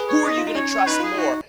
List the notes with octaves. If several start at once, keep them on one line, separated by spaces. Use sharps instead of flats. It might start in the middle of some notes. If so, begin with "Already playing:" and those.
Already playing: G#4 B4
C#5
D#4 D#5
F4
D#4
C#4 C#5
C#5
D#4 B4
F4 G#4
D#4 F#4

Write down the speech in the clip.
Who are you going to trust more?